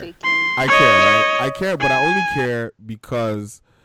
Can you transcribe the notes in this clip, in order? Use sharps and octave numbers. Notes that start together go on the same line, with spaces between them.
C6
C#5 D#5
G#5